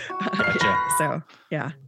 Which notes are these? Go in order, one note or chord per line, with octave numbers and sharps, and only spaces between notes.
F#4
F6 C7
B4 A#6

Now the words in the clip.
Uh, gotcha. yeah. So, yeah.